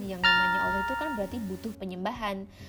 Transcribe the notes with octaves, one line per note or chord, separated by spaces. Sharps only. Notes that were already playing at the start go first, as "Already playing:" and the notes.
A#5 F6 A6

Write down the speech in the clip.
Yang namanya Allah itu kan berarti butuh penyembahan.